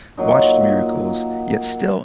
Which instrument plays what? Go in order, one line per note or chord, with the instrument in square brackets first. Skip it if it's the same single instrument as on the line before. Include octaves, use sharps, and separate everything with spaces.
[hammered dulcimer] A#2 F#3 D#4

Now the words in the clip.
watched miracles, yet still